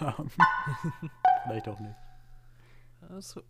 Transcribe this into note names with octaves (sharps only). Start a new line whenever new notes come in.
A5 B5 C6 F#6 A6
F#5 G5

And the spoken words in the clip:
haben. Vielleicht auch nicht. Also,